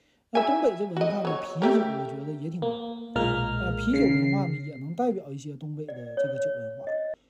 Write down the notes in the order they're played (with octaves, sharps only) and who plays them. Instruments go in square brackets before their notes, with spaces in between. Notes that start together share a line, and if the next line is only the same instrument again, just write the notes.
[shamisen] E5 G#5
F#4 D#5
F#3 C#5
A3 G4 A#4
[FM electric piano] A#3
B1 A#2 G#3 A#3 A#4 F6
C#3 C7
[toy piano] D5
C#5
D#5